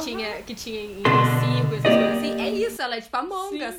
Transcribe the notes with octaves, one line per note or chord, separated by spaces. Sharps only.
B2 D3 D4 A4 C6
A#3 G4 D5 D#5